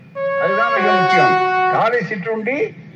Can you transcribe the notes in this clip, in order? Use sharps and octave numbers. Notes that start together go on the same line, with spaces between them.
C#5
F#4
F#4
F#4